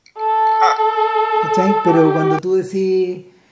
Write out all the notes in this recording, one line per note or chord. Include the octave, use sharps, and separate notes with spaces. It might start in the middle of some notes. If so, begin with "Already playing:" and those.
A4
G4